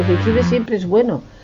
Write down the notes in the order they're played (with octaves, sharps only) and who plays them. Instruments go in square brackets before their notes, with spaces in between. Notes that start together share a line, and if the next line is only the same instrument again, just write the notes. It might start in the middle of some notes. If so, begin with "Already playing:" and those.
Already playing: [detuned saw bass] G2
E2
F2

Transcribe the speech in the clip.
el jengibre siempre es bueno.